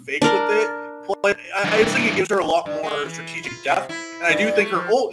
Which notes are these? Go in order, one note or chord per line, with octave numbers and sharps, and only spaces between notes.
D4 A#4
G2 E3
G2
G#3
E3
F4
C3
E4
G2
A3
F3